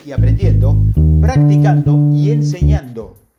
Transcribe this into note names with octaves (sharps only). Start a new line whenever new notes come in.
A1
G#1
D#2
D3
D3
D2